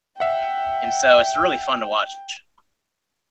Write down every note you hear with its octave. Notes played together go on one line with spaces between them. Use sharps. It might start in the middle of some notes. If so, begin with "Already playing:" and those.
E5 F#5 G5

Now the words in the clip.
and so it's really fun to watch.